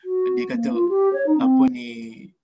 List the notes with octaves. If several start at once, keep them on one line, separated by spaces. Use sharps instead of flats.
F#4
A#3
F4
G4
C#5
D#4
C4